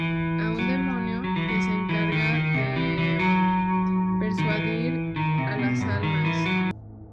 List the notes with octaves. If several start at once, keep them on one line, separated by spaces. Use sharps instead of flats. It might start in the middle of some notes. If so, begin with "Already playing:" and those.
Already playing: E3
F#3
F#3
E3
F#3
E3
D#3
D#3
C3
E3
E3
F#3
D#3
E3
D#3
C3
B2
G2
D#3
E3
F#3